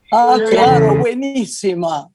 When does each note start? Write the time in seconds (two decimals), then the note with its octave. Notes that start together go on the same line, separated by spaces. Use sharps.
0.24 A4
0.63 E2 C#3